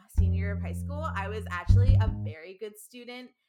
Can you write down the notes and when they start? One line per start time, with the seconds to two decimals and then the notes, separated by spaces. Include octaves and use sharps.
0.18 F2
1.69 G2
1.88 G2
2.07 G#2